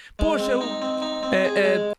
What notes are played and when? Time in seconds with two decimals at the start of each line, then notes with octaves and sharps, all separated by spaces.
0.19 G#3
0.39 C4
0.61 D#4
0.82 C4
1.02 D#4
1.23 C4
1.44 G#4
1.64 G#3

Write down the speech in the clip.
poxa, eu é, é,